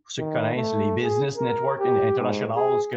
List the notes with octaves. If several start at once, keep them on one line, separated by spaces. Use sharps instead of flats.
D#3
A3
G#4
A#4
G4
G#2
G#4